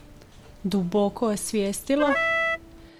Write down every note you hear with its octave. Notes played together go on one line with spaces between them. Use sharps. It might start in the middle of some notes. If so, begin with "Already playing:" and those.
C5
D4
C#5
E5